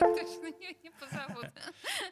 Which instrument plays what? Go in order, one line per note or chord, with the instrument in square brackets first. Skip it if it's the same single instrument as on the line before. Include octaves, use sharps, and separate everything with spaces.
[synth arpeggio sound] F4 A4